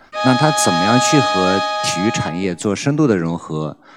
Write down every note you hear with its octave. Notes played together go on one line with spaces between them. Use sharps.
D#5 G#5